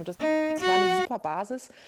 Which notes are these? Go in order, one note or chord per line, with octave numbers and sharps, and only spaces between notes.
D#4
F#4 F#5